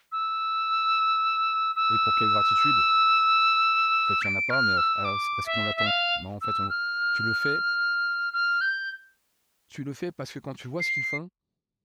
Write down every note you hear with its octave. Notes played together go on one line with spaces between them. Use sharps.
E6
E6
D7
F6
E6
D6
E5
E5
F5
E6
F6
F6
G6
C7